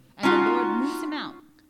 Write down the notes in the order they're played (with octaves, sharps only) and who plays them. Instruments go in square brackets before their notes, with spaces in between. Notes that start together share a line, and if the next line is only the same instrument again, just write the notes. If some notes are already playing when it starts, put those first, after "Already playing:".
[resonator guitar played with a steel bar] C#4 D#4 F4 F#4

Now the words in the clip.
And the Lord moves him out.